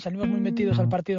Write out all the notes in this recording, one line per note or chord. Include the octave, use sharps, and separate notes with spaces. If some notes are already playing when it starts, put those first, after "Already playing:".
A#3
A#2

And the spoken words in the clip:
salimos muy metidos al partido